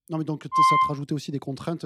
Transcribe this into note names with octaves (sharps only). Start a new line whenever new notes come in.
C6